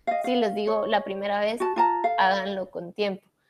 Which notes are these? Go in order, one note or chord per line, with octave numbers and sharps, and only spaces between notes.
D#5 F5
F5
C#5
F#4 A5
F4 A5 A#5
A4 F5